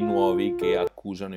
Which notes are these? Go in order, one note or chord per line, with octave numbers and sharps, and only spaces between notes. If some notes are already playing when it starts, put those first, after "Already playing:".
Already playing: F4
A4